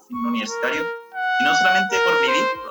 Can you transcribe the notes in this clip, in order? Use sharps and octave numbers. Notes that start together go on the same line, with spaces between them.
C#6
A#4
F#5
A#4
C5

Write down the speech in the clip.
fin universitario, sino solamente por vivir,